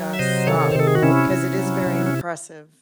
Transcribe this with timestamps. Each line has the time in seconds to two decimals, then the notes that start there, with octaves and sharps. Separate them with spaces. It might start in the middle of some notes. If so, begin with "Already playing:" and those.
Already playing: F#3
0.13 E5
0.19 C3 C5 D#5
0.47 D#3 A4 C#5
0.72 C5
0.75 C3 A4
0.87 G#4
0.95 F#4
1.02 C3 C#4 E4
1.31 C3
1.58 F#3
1.86 C3
2.06 C#4